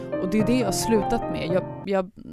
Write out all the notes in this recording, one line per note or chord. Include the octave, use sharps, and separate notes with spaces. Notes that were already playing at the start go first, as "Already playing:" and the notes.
Already playing: C3 F3 C4 C5
D#4 D5
C3 D#5
F5
F3
A5
C4
G5
D#4 D#5
C3 D5